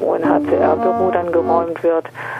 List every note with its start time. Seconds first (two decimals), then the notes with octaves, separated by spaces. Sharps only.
0.25 F#2 D4
0.41 F#2
0.59 A#3
0.77 A#3
0.94 F#2
1.11 F#2
1.27 F#2
1.44 A#3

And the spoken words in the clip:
UNHCR-Büro dann geräumt wird